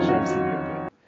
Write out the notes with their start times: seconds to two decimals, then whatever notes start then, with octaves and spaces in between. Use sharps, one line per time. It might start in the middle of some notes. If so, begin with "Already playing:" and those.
Already playing: F2 D#3 F#3 C#4 F4 C#5
0.09 F#4